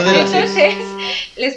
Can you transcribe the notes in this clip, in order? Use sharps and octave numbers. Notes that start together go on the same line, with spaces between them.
G3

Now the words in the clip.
No de la entonces les